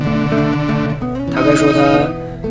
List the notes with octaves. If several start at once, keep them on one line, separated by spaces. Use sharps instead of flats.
D3
D#4